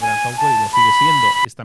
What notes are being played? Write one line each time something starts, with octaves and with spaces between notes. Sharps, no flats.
G#5
A5
B5